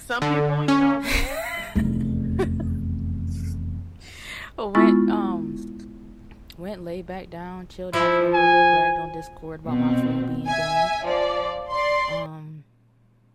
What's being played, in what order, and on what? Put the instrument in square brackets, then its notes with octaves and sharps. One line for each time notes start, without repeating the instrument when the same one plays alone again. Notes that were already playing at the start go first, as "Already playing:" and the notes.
[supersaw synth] D3
C#4
[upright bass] F1 E2
[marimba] G#3 B3 E4 F4 C#6 A6
[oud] F3 [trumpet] E4
[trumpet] G#5
[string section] B2 C4
E5 G#5
F3 D5
D5 C6